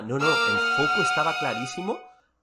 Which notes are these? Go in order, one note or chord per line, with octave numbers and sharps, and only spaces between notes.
A#3 D6 E6 F6
F#5 D#6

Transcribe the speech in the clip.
No, no, el foco estaba clarísimo